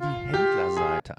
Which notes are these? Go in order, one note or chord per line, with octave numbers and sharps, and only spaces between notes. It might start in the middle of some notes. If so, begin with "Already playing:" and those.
Already playing: F4
G4
G#4